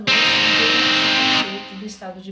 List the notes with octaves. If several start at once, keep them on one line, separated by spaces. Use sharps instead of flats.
C4 D#4